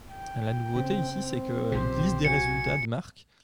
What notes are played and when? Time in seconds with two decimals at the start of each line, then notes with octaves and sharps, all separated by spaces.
0.11 G5
0.76 C#3 C4
1.12 C4
1.72 B1 A#2 C#3 G4 C5
2.25 F#4 G#5 C#7